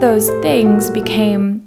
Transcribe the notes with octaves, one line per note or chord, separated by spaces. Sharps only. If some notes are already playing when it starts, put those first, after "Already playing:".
Already playing: A2 G4
A4
A3
C5
A#2 A4
F#4
G3 A#3
A#2 A4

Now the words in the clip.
those things became